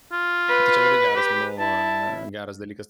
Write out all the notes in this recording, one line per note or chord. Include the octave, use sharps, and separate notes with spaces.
F4
B4
G4
E4 A5